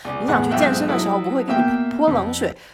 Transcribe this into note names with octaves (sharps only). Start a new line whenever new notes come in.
C#2 D5
E2 A2 B3 G#4 F#5 F#6
B1 G#2 F3 E5 G5 F#6
F#3 D#4 E4 A4
B2 A#3 E5 G5
F2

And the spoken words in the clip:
你想去健身的时候不会给你泼冷水。